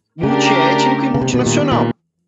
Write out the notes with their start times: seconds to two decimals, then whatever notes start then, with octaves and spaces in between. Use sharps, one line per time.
0.23 C#3 A3 D4 G4 A#4
1.14 C#3
1.21 C3 D#3 G3 B3
1.34 B2
1.46 A#2
1.72 A#2